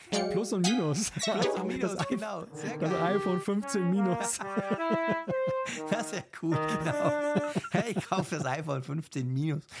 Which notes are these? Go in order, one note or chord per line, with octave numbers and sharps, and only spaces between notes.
F#3 G#3 D5 F5 G5 C#7
F5 F#5 G#5 D#6 G6 B6
E5 C#6 A#6 B6
D#4 G4 G#4 B4 C#5
F#3
C#5
B2 D3 D#3
G4
C#4
A#3
G3
E4
C5
D#3
D#3
D4